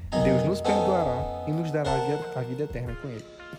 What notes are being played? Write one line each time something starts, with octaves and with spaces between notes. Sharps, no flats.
B1 D#3 D#4 G#5 A#5
B3 C#4 D#4 A4 C5 G5
A#4 C5 F#5 A5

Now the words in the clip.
Deus nos perdoará e nos dará a vida eterna com Ele.